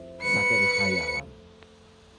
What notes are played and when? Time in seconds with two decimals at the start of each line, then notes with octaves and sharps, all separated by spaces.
0.21 B4 C#7